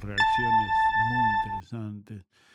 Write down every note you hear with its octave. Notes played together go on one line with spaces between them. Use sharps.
A5 A6